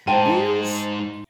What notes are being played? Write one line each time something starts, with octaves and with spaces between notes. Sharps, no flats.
G#2 C5 G5 A5 D#7